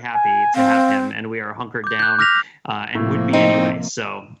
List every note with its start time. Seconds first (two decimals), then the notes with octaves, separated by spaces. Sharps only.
0.15 G#5
0.55 C4 F5
1.84 D6 G6
2.00 F#6 G6
2.19 D6 F6 G6 A#6 B6 F7
2.95 A2 C3 F3 A#3
3.33 C4 D#4